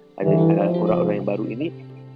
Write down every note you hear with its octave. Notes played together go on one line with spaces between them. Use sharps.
G2 D3 E3
F3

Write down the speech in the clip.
ada uh, orang-orang yang baru ini